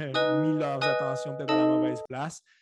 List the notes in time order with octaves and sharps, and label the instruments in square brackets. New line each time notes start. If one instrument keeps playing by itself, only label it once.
[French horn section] D#4 [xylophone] B4 D#5 G#5 D#6 F#6
[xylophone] B4 D#5 G#5 D#6 F#6
[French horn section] D#4 [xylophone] A4 D#5 A5 D#6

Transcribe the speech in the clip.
mis leurs attentions peut-être à la mauvaise place.